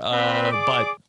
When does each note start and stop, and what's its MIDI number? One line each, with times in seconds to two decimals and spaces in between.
0.12 0.48 60
0.12 0.48 71
0.51 0.90 68
0.51 0.90 74
0.51 0.90 86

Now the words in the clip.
Uh, but